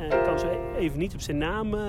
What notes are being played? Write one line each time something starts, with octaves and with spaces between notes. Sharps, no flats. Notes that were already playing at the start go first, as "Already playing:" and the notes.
F4 G4 A#4 C5 E5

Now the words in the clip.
ik kan zo even niet op zijn naam